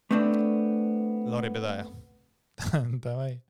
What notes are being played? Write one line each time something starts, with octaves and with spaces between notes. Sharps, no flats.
A3 B3 C4 D4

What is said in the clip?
Lauri Pedaja. Davai,